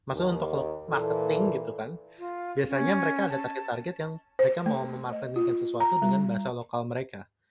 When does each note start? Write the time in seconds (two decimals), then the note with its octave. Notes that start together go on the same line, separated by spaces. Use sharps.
0.12 D#2
0.89 A#2 E3 A4
2.18 F4
2.69 C#4
3.29 A5
4.39 C5
4.66 A3
5.12 D#5
5.36 F4
5.80 A#5
6.02 G3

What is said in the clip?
Maksudnya untuk lo marketing gitu kan? Biasanya hmm? mereka ada target-target yang mereka mau memarketingkan sesuatu dengan bahasa lokal mereka.